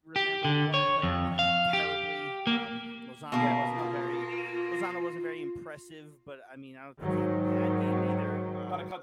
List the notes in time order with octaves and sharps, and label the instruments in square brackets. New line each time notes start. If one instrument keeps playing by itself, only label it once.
[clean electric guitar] G4
D3
C#5
F2
F5
G4
A#3
[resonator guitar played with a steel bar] B2 A#3
[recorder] F4
[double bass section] G#2 D#3 F#3